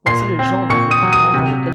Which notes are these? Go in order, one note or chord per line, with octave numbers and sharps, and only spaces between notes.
A#2 C6 C7
C4
A#2 C#6 C#7
D#6 D#7
F#3
D#6 D#7
C3